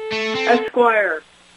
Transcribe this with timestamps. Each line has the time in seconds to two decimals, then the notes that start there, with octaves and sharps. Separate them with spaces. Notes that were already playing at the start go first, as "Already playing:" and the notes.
Already playing: A4
0.12 A3
0.35 C4